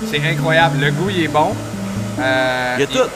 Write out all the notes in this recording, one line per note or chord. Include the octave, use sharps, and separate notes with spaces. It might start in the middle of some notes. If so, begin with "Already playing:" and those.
Already playing: A3
D3
C4
D3
G3
A2
D4
A2
G3
A2
D4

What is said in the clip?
C'est incroyable. Le goût, il est bon. Euh, Il y a tout.